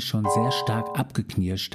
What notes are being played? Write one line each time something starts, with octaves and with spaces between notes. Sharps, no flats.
G#4 D5 F#5 G5 B5 C6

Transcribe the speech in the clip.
schon sehr stark abgeknirscht